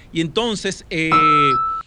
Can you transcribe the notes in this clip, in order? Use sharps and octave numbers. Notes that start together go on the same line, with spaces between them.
E6